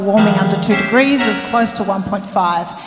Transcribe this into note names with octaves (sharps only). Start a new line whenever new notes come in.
D#3 F3 G3 G#3
C#4 G4 C5 E5
A#4 C#5 E5 F#5 A#5